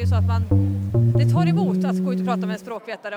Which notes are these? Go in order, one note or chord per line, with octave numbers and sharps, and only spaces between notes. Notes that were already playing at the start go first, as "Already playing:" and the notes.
Already playing: F#2
G2
A#2
A#2
E3
F#3